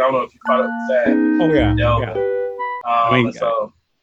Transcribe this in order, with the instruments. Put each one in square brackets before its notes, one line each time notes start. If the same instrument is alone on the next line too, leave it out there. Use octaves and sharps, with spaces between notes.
[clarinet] A#3 [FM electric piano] A5 F#6
[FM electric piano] B3 C#4 G#4 [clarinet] D#4
[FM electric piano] C2 A2
[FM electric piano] G4 [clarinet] B4
[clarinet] B5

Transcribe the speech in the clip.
I don't know if you caught up with that, oh yeah, Delvin. Um, I mean, so